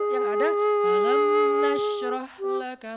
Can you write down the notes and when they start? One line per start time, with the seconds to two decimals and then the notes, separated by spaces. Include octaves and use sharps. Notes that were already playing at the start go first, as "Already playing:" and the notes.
Already playing: G#4
2.39 G4